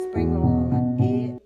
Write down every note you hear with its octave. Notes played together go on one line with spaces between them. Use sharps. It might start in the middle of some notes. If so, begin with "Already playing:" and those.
Already playing: F#4
E2
B2
B2
B2